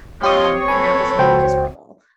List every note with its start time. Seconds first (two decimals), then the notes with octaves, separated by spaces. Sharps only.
0.23 C4 F4 G4 C#5 D#5 C6 D#6
0.68 A4 B4 G#5
1.19 C#2 F#4 C5 G5